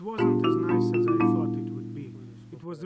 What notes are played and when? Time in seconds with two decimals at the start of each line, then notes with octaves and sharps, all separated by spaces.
0.18 A#2 G3 B3 D4 F4 G4
0.44 E4 F#4
0.69 A#2 G3 B3 D4 F4
0.94 F4
1.08 E4
1.20 A#2 G3 B3 D4 E4